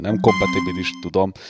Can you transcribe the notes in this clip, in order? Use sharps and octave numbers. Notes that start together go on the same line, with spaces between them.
F#3
F#3 C6
C4